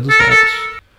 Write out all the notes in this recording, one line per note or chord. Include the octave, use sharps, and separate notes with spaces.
A4
A#4
A4